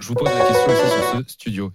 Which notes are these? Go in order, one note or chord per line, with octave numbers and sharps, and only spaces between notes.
B4
F#4 C#5
C#5
B4
E4 B4
D4 C#5
E4
F#4 D5